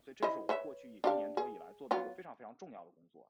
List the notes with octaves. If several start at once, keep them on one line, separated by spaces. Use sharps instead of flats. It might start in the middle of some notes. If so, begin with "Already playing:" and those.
E4 C5 D#5
B4 C#5 E5
D4 G4 F5
G#4
F#3 B3 F4